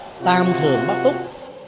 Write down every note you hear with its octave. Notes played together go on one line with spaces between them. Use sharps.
C3 F4 F#4